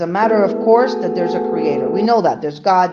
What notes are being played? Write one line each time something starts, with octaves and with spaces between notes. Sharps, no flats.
G#3 A#3 B3 E4 A4
A3 B3 F#4 G#4 A4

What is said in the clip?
a matter of course, that there's a creator. We know that. There's God,